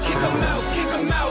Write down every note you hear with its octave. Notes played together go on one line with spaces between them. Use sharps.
E3
C#3
D3
A#2
F3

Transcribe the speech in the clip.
kick 'em out, kick 'em out.